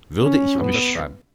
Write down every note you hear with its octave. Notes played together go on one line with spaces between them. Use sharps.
C#4
B3